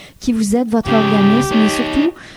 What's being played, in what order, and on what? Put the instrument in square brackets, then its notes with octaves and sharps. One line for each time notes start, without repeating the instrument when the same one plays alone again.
[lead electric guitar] G#2 C#3 [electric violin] G4
[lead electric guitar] D#4 C#5